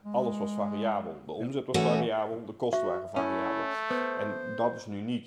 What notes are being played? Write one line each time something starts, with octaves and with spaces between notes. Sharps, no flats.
G#3
E3 A3 C#4 F#4
F#4 E5
A3 C#4 E4
B3 C5